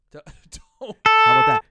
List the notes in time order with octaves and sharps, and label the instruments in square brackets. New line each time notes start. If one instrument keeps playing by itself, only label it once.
[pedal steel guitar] A4